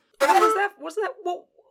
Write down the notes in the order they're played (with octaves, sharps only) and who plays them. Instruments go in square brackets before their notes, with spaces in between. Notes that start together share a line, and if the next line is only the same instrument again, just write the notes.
[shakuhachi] C#5
A5
G5
A4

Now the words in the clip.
What the hell was that? Was that what?